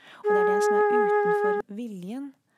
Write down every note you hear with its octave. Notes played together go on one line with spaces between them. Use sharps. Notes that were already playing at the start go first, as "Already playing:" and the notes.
G#4